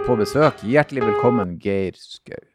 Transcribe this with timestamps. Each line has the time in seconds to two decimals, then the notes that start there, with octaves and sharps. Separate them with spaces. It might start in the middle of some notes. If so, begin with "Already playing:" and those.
Already playing: G4 G#4
1.01 G#4